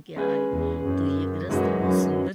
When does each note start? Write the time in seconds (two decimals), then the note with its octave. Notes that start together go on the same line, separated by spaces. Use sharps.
0.16 G#3 C#4 G#4 B4
0.50 E2
0.83 F#2
1.49 F#2 E3 G#3 D#4 F#4
1.83 F#2